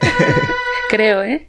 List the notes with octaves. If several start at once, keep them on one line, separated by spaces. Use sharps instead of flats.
B4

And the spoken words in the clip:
Creo, ¿eh?